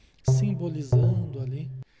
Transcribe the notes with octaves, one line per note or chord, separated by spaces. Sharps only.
C3
B2
A#2
A2
A#2
C3